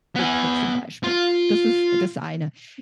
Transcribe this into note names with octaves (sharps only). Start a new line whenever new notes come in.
B3 G#5
F4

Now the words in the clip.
drücke zum Beispiel. Das ist das eine.